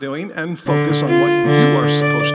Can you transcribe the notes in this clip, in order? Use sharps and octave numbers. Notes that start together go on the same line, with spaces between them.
D3
F4
D3
D5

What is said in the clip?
doing and focus on what you are supposed